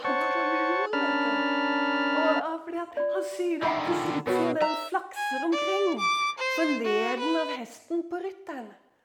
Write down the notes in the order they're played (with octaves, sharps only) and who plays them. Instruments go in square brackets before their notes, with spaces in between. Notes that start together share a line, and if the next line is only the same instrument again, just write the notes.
[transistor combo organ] C5 C#5 F#5 A5 C#6
C#4 D4 A#4 A5 B5 F6
[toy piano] F4 D5
[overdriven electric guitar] D3 D#3 [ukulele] E5 [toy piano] F#5 B5
[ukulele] F4 G#4
[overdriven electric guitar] B2 [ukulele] F#4 B4 [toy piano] A#4 C#5
[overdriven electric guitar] E5 [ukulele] A#5
[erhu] G#5
D5
D6
C5
F#4
B4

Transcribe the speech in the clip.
Han har så humor, vet du. Og fordi Han sier at strutsen, når den flakser omkring, så ler den av hesten på rytteren.